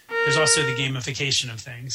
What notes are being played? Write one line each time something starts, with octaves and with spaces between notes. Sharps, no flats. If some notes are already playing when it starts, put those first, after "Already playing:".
A#4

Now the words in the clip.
there's also the gamification of things.